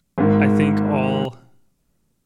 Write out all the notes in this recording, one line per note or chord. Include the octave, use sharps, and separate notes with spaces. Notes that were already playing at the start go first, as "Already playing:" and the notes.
G#1 G#2 D#3